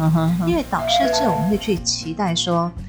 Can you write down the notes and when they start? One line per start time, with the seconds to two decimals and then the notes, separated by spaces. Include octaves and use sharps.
0.79 E5
0.88 F5
0.96 E5
1.04 B4
1.13 A5